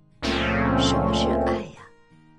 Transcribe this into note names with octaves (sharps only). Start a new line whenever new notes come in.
C#2 A#2 F3 A3 C4 C#4